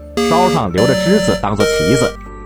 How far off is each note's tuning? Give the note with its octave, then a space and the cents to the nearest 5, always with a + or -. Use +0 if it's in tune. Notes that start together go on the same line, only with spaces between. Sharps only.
A#3 +10 G#4 -25
F#3 +0 D5 +0
A#4 +0 D#5 +0